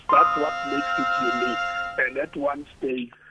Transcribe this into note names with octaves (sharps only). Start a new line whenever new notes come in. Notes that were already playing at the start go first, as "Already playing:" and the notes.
C4 F5 C6 D#6